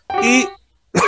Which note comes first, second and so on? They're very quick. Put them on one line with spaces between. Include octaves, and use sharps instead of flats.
G5 F#4 G4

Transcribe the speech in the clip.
y,